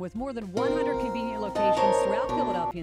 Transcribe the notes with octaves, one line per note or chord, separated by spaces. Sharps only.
C4 A#4
F2 D#5 A5
A#4 C5 C#5
B2 D4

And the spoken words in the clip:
with more than 100 convenient locations throughout Philadelphia